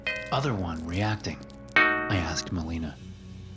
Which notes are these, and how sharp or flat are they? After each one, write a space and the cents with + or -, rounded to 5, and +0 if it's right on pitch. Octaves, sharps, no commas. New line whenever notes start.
C5 -30 D#5 +0
A3 +25 D#4 +0 F#4 +0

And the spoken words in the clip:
other one reacting? I asked Molina.